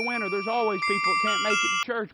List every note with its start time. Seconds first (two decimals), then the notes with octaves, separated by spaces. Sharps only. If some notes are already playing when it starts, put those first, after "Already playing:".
Already playing: D7
0.14 D6
0.37 D6
0.60 D6
0.82 D6 C7
1.04 D6 C7
1.27 F6 F#7
1.50 F6 E7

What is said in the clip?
winter there's always people that can't make it to church,